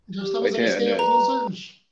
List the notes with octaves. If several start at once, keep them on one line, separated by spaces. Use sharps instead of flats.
G4
B4 D5
B4 A#5